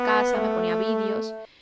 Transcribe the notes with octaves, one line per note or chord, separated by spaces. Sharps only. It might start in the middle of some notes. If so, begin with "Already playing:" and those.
Already playing: B3
A3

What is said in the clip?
casa, me ponía vídeos